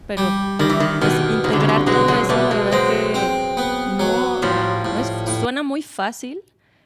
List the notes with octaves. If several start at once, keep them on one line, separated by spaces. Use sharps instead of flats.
G3
D#3 G3
E3
D#3
B2 D#3
C2 D#3
D3
C#3
D3
B2 F#3 G#3
F#3 G#3
B2 G3 A3
F#3 G#3
F#3 G#3 C4
C4
B3
F#3
A2 F3 G3
A2
A2